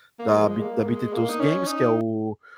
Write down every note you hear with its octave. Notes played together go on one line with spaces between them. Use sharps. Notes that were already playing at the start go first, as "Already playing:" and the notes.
A#3
G#3
F3
G#3
A#3
G#3
A#3
D#4
C#4
D#4